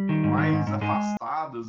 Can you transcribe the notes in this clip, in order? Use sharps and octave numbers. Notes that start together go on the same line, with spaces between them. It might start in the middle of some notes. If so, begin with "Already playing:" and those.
Already playing: G3
D#3
G#2
D#3
G#2
G#2
G#2 G#3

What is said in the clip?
mais afastadas,